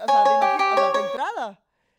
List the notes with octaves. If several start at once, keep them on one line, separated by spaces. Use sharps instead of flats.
C#5 G#5
C#5
G4
G4
C#5
C#5